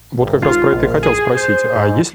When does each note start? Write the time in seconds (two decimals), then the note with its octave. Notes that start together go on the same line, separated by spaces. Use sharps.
0.21 G#1
0.42 F4
0.72 A#1
1.03 G#4
1.36 C5
1.75 G#2